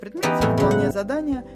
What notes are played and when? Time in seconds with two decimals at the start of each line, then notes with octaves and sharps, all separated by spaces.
0.23 E3 B3 D#4 G4 D5 D#5
0.41 F2 A2 E3
0.57 C#3 F#3
0.71 F#5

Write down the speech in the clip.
предмете, выполняя задание,